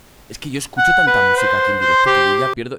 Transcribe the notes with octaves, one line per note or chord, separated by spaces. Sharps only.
F#5
B4
C5
C5
G4